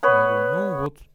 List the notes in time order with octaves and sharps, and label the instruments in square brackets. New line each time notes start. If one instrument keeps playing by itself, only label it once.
[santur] B3 B4 C#5